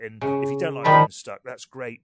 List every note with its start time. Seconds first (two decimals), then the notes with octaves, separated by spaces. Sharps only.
0.21 C#3
0.84 D#3 F3 G3 B5